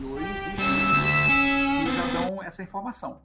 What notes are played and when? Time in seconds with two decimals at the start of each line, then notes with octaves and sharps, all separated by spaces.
0.15 G4
0.58 G3 C#4 E6 B6
0.92 D2
1.29 C#4
1.85 B3 C4